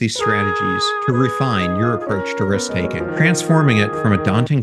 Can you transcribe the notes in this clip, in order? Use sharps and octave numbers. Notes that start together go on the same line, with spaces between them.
B4
G#4 A#4
G#4 B4
D#4
F4
G#4
C#4 A#4
B3 A#4
G#3
F#3
F3
D#3
F3
G#4
D#3
D#3